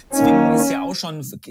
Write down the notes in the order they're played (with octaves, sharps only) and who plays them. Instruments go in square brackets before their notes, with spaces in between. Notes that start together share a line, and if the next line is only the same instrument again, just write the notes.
[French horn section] D#3 A#3 D#4 [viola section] C#4